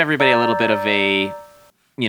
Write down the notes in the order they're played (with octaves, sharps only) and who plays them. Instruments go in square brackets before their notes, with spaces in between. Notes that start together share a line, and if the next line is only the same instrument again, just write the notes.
[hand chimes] D5 A#5 E6 G6 A6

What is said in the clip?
everybody a little bit of a you